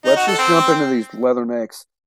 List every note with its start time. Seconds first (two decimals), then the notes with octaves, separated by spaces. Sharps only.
0.05 D#4
0.16 F#4
0.27 A4
0.39 C4